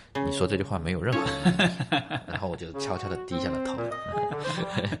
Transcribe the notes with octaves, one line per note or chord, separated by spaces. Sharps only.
C#3
C#4 F4 A4 C#5
C#3
F#4
C4
A#2
D#5
G#4
D3
C5
G3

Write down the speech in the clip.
你说这句话没有任何意义。然后我就悄悄的低下了头。